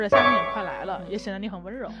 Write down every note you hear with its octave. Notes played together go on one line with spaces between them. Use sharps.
C#5 E5 C#6 D6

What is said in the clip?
这夏天也快来了，嗯也显得你很温柔。